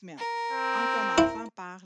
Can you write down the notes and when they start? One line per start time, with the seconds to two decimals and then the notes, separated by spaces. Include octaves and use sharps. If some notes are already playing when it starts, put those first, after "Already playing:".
0.18 A#4
0.51 C4
1.18 E4